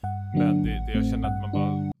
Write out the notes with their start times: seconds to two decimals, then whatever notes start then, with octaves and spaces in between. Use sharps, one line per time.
0.03 G2 F#5
0.34 D3 F#3 A#3 D4
0.64 A1
0.94 A2 A3 C4
1.24 G2 F#5
1.53 D3 G3 D4